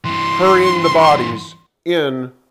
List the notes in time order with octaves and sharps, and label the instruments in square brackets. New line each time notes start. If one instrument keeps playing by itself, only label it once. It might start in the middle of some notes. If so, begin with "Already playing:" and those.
[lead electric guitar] G2 E3 [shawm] C6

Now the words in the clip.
hurrying the bodies in